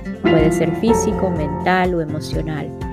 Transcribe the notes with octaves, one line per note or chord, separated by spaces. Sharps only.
B1 E3 F4 B6 F7
F1 F#3 A4 A5 A#5